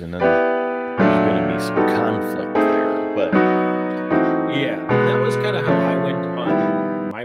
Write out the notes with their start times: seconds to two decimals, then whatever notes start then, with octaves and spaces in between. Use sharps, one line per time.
0.20 B3 E4 G4 B4 D5
0.97 A#2 F#3 A3 D4
1.76 G3 B3 D#4 F#4 A4
2.55 A3 C4 D#4 G#4
3.33 F#3 B3 D#4 F#4
4.10 E3 A3 C4 D#4 F#4
4.89 B2 G#3 B3
5.67 F3 A3 C#4
6.45 D#3 G3 B3 E4